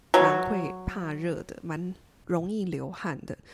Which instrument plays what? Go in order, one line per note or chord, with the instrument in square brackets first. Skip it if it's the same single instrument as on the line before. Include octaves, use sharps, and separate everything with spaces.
[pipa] F#3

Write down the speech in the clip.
蛮会怕热的，蛮。容易流汗的，